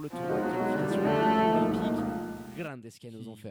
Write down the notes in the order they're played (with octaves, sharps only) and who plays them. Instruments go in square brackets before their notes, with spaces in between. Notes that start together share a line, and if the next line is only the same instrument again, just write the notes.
[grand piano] B2 [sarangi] F3
[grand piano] G#3 B3 D#4 F#4
[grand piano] B2 [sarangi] F#3
[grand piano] G#3 B3 D#4 F#4
[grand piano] D3 [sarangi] G3
[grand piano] F3 G#3 C#4
[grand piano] D3 [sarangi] A3
[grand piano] F3 G#3 C#4
C2
A#2 F3 A#3 D#4
C2
A#2 F3 A#3 D#4
C#2